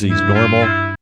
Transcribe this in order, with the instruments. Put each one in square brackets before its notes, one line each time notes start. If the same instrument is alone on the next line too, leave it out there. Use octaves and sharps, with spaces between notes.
[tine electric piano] G#2
[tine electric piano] G2 [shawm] E4
[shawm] F4
E4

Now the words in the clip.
he's normal